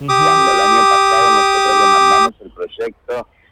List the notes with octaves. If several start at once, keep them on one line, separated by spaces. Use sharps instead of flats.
G4 D6 D#6